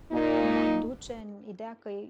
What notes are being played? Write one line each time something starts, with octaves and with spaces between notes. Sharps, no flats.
A#2 A#3 D#4